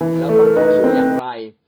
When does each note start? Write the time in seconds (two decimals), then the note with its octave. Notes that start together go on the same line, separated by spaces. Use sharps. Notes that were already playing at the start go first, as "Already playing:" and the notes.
0.01 E3
0.29 A3 A4
0.43 A#4
0.56 D#4 B4
0.84 C4